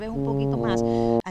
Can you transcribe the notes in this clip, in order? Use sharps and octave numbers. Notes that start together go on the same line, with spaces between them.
C#3
A#2